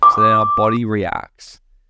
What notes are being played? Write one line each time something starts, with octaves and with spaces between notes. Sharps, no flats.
D6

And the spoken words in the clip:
So then our body reacts.